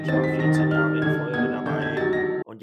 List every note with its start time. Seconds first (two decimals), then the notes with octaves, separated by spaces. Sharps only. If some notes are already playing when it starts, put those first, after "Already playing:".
Already playing: D#3 A#6
0.08 C4 A6
0.24 B6
0.39 D#3 A#6
0.55 A6
0.71 G3 F6
1.02 D3 G#6
1.34 B3 G#6
1.66 D3 G6
1.82 G#6
1.97 F#3 A6
2.13 A#6